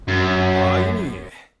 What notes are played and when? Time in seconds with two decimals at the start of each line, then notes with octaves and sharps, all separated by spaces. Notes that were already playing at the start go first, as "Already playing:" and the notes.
0.08 F#2